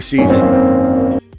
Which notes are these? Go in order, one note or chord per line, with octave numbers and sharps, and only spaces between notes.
G#1 F#2 D#3 C#4
C4
A#3
C4